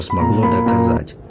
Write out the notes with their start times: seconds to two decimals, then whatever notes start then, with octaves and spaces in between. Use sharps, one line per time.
0.10 B5
0.19 A#2 A#5
0.43 A#3 B5
0.66 A#2 A#5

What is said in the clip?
смогло доказать.